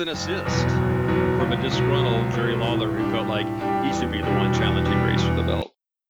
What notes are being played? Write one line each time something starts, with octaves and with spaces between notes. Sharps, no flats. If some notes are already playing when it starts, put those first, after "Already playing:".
F#1
E2 B2 F#3
F#1
E2 B2 F#3
C#2
B2 F#3
C#2
B2 F#3
A2
G3 D4 G4
A2
G3 D4 G4
E2
B2 G3 D4
E2
B2 G3 D4
E2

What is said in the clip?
an assist from a disgruntled Jerry Lawler who felt like he should be the one challenging Race for the belt.